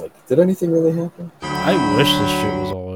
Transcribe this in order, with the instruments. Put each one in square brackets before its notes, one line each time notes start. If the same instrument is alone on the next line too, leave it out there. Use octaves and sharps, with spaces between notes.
[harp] D2 [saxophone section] F#3 [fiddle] G5 B5